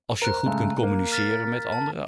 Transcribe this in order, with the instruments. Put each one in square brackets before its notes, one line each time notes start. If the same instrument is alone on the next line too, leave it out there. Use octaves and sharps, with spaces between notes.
[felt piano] A#4 C5 [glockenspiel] A#5 F#6
[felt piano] C#3 G#3 A3
A#3
[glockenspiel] F6 A6 B6
A5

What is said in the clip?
Als je goed kunt communiceren met anderen.